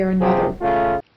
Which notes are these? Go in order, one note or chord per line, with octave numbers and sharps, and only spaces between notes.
C3 F3 F4 G4 G#4
C#3 A3 F4